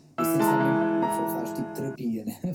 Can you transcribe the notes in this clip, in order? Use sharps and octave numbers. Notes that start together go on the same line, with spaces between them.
E3 E6
G#3 A5
A#5
E3
E3
E3 A#5